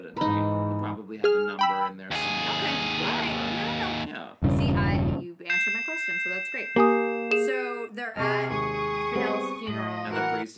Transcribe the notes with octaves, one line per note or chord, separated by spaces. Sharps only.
G#2 E3 D#4 B4 A#5 B5
G#4 F6
G5 B5 E6
D#2 G#4
E1 G2 C#3
G6 C7 E7
A#3 G4 G#5 D#6
G#4 E7
C3 G#4 D#5 A5 C#6 F6
D#2 G#3 G#4 C#6 D#6
G3 B3 C4
A2 D#5 F#7
E3 F#4 A#4 F#5